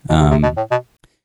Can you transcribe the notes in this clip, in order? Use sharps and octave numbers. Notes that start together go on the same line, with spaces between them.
B2
C3
C3
B2
A2
B2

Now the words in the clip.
Um,